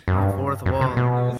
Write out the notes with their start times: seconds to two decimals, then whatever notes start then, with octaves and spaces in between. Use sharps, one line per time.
0.08 F#2
0.17 G2
0.66 F#2
0.81 C3
0.97 B2